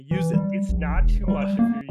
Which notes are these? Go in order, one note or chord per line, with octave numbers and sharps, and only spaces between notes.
E3
G3
A#1
E1
G3
A#3